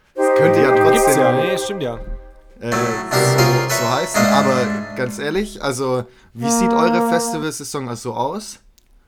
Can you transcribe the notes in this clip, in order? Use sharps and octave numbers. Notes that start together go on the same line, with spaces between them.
D#4 G4 C5
A2 F#3 A3
C2 B2 D4 G4 A#4 C5
C#4 F4 G#4 A#4 C5 G5
A4 B4 C#5 E5 A#5
G#2 G#3 A3 D4 D#5 F5
A#3